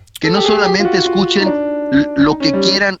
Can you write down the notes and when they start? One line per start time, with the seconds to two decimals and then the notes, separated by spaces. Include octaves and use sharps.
0.24 A4
0.37 G4
0.45 G#4
0.65 G4
0.80 F4
0.85 F#4
1.06 F4
1.40 D#4
1.46 D4
2.26 D#4
2.40 C#4
2.54 G3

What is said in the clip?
que no solamente escuchen lo que quieran,